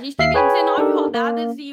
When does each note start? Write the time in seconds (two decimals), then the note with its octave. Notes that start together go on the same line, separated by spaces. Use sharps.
0.19 D#2 E5 F5 C7
0.34 G#4 B4 C#5 G5 G#5 B5
0.78 D4 D#4 G4 A4 A#4
1.14 A#3